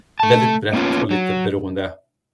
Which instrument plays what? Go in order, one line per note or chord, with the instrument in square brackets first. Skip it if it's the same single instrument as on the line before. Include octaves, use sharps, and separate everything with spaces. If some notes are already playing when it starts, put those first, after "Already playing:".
[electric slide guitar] A3 A5
A#3 B3 C#4 E4 F4
F#3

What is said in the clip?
väldigt brett och lite beroende